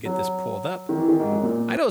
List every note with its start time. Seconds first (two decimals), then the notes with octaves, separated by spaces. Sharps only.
0.05 F#3
0.89 D#3
0.97 E3
1.08 D#3
1.20 G#2
1.31 F#2
1.43 A#2